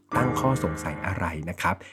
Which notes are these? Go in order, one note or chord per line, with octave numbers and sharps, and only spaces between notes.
D#2 G#2 D6